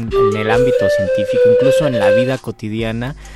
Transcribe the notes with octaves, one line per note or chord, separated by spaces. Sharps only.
G4
A4
B4
C5
D5
C5
C5
B4
D5
C5
D5
D5
C5